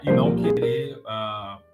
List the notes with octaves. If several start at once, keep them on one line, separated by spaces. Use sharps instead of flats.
C2 A#2 F3 A#3 C5
A#4
G#4
A#4